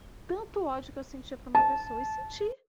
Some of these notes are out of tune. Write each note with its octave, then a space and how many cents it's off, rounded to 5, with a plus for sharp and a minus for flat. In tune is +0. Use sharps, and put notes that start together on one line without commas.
A5 -20